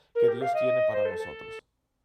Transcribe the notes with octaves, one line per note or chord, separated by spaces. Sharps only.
A#4
G4
F5
D#5
C5
A4
A4